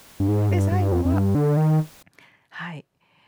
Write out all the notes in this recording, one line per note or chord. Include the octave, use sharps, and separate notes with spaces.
G2
G#2
G2
G2
F2
F2
G2
D3
D#3